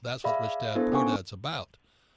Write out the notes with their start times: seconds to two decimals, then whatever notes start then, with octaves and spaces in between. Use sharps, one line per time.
0.24 G#4 D5 E5 F5 B5
0.75 B3 D4 E4 A4 C5
0.92 C#4 D4 A#4 F#5 G#5 C#6